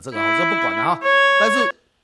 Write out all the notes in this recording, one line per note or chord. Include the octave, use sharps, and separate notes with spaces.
E4
C#5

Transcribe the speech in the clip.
这个好，这不管了哈。但是